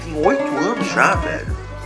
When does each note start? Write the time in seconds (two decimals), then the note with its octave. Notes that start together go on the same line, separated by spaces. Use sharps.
0.23 C#5
0.39 D4
0.57 A#4
0.76 C#4
0.91 F3
1.03 E3
1.22 D#4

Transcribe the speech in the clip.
Tem oito anos já, velho.